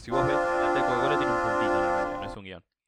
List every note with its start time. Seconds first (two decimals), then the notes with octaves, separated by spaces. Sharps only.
0.10 C4 D4 F4